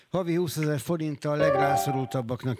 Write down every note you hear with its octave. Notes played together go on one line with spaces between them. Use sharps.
C#5
D5
G4
F5
G5